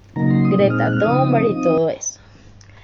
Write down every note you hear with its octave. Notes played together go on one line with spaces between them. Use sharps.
C#3 F#3 A#3 D#4 A#5
C6
D#6
A#2 G#3 C4 D#4 D#6
F6
F#6
F6
C#3 F3 C4 D#4 D#6
F3 C4 D#4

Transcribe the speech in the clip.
Greta Thunberg y todo eso.